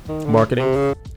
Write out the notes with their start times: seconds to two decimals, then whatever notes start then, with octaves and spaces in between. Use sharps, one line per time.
0.08 D#3
0.25 D3
0.59 C3
0.76 C#3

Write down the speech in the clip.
marketing.